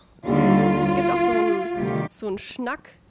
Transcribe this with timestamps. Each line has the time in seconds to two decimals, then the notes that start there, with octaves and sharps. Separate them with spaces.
0.24 D#2 D3 G3 F4
1.75 D2 C3 D#3 G3 G4